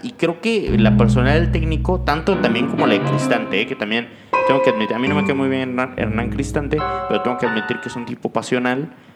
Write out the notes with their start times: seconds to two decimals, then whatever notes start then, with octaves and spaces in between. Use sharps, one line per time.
0.67 B1 G#3
2.33 G2 A#2 E3 F#3
2.51 A#2
2.78 D4 G4 B4 D#5 F5
3.01 C#3 E4 C5
3.21 C4
4.33 C5 B5 D#7
5.06 G2 D7
5.98 B1 G#2
6.78 G4 C#5 F#5 C6 E6
7.44 A5 A#5 D#6 F#6 A6